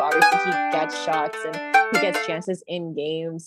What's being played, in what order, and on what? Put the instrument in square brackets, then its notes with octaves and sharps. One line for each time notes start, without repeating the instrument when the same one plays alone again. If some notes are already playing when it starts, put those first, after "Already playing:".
Already playing: [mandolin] G4
B3 G5
G#5
G4 G5
D4
B3
D4
A3
A3
D4
A3 G5
D4 F5
A3 F5